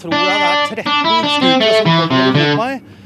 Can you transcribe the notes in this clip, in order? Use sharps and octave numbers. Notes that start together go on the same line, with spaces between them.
D4
D4
E4
D4
C4
A3
E3
C3
D3